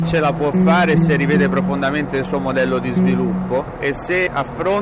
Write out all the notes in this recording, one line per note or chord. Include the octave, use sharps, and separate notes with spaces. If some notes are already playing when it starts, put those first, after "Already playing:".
Already playing: E3
F#3
E3
F#3
F#3